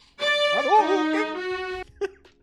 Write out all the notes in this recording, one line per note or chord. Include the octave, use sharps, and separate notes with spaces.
D5
D#4
F#4